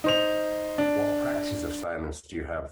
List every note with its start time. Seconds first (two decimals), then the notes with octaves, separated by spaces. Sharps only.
0.04 D#4 C5 F7
0.78 D4